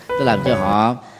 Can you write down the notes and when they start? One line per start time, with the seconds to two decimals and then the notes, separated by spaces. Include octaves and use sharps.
0.09 E2 C#3 F#3 B4
0.46 C#5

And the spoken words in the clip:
Nó làm cho họ